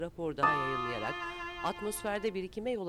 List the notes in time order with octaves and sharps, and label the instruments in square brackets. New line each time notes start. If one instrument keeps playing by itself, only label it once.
[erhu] F4 [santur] A5 [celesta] D6 [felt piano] D#6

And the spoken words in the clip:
rapor daha yayınlayarak atmosferde birikime yol